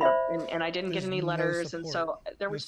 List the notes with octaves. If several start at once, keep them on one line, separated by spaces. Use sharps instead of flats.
C5 D5 E5 B5